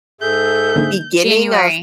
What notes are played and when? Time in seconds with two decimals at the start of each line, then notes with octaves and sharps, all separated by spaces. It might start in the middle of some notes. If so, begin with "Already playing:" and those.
0.21 G#2 G#4 A4 E5 G6
0.76 D3 A#3 D#4